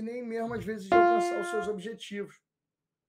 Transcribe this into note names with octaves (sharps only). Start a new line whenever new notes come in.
F4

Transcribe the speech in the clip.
nem mesmo, às vezes, de alcançar os seus objetivos.